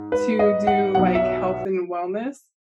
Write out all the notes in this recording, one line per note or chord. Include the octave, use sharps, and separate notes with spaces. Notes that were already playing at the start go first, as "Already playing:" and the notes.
Already playing: G#2
B4
D#5
F#5
B1 B2 F#3 F#5
E5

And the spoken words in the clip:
to do like health and wellness